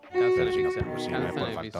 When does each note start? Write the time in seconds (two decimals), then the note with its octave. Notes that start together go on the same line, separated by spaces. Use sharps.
0.12 F#4
0.48 F#4
0.82 B2 D#3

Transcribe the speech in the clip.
Pero Calzone si no, pizza. pues, si no es por calzone pizza.